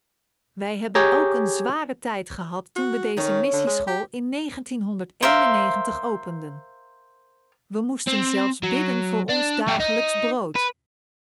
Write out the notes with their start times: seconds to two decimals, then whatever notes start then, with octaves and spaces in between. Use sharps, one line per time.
0.95 G4 G#4 C#5 A#5
2.76 F#4
3.17 D#3 A3 C#4 C#5
3.53 D3
3.67 G#3
3.87 G4
5.23 A#4 C5 E5 F5
8.07 C4
8.63 F#3
9.29 D4
9.68 A3 G4
9.80 D#4
10.56 B4